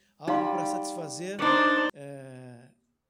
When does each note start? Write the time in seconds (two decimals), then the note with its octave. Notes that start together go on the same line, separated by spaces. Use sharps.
0.27 G3 D#4 F5 C6
1.39 D4 D#4 C5 D5